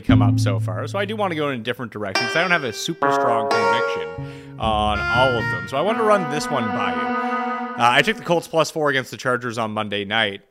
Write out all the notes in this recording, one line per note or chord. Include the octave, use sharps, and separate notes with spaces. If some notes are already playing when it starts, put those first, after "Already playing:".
A2 C4
G4
C#3
C#4 A#4
C#3
F#1 C#2 G#3
F4
A#2 D3
A#2 A#4
A#3 B3